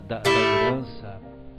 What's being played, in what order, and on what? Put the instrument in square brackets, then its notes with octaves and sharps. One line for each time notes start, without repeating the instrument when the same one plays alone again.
[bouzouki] G3 A3 E4